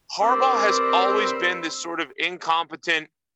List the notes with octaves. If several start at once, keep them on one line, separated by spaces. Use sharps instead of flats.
G2 C4 A#4 D5 B5 E6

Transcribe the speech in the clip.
Harbaugh has always been this sort of incompetent